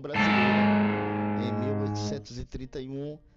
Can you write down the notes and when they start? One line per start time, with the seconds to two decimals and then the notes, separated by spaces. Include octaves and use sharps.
0.15 G#2 A4